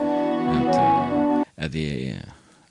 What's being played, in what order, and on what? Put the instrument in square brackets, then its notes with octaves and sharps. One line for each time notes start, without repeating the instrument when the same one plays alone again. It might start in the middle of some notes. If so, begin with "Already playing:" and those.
Already playing: [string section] E3 B3 F#4 [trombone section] D4
[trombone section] C#4
D4